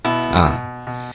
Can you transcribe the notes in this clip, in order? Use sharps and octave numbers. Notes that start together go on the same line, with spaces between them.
B2 B3 E4
B2
B2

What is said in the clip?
啊？